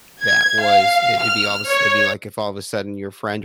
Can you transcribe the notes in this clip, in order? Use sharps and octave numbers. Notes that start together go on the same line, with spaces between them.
G#6
F5
F6
C#5